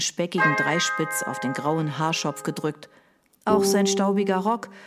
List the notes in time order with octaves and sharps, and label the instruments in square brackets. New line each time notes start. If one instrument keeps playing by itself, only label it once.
[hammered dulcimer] G#4 C5 D#5
[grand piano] G3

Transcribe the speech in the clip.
speckigen Dreispitz auf den grauen Haarschopf gedrückt auch sein staubiger Rock